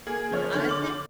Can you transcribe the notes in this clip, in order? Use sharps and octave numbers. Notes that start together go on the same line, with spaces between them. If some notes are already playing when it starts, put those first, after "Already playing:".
A#3 G#4
C#3 F3 C#5 F6
D3 C#5 G6
D6 F#7